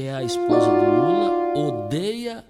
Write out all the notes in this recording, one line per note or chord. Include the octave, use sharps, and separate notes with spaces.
F4
D#4 F#4 D5